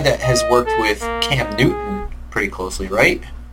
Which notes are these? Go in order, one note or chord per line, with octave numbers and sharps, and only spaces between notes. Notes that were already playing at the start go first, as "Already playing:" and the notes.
D#5
A4
A#3
D#4
G#4